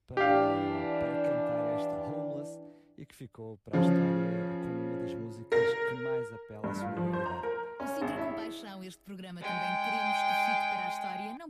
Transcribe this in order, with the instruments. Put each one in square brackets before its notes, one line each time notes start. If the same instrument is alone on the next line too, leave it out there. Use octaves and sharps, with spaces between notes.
[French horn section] E3 D4 [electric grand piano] G4 F5
[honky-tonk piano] C#3 F3
A#4 A#6
G2
F4
F3
C5
A#5
A#4
[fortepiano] C#4
G#1
E4
[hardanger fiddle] G#3 G5